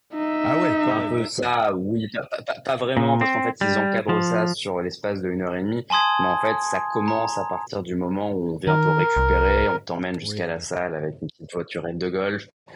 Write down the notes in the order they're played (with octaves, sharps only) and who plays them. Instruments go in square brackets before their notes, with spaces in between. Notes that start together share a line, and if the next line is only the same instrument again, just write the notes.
[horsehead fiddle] D#4 E5
[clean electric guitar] A#2
C4
G3
F3
[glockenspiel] G#5 A5 C6 D#6 G#6
A#5
[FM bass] D#3 [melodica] A#4
[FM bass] C2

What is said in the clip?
Ah ouais, quand un même. Un peu ça, oui, pas, vraiment, parce qu'en fait, ils encadrent ça sur l'espace de une heure et demie, mais en fait, ça commence à partir du moment où on vient te récupérer, on t'emmène jusqu'à la salle avec une petite voiturette de golf.